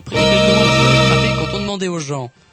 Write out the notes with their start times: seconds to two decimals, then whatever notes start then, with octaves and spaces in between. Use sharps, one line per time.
0.13 C2 A2 A#4 D#5 D6 E6